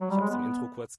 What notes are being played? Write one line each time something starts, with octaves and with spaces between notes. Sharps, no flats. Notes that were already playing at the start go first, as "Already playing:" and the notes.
F#3
G3
G#3
B3